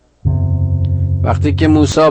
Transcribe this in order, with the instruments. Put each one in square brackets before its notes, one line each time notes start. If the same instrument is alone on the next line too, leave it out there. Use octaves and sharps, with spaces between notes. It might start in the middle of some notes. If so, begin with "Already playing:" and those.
[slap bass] F#1 E2 C3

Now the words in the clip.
وقتی که موسی